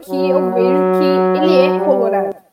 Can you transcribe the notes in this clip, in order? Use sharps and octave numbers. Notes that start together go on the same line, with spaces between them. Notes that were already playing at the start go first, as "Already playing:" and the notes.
F#3
F#3
F#3
G3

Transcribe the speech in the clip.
que eu vejo que ele é colorado,